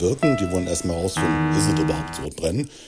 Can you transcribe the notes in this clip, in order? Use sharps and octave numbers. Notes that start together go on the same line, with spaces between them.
E5
E2 D#3